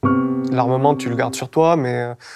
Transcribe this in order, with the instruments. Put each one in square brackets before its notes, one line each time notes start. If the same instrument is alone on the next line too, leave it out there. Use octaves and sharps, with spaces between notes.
[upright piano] C3 B3 C#6 F6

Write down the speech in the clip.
L'armement, tu le gardes sur toi, mais